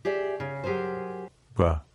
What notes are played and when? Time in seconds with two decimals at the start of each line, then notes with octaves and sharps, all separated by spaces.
0.05 G4 G#4 D5 E5
0.40 C#3
0.64 F#3 G4 G#4 A#4 C5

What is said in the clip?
Quoi?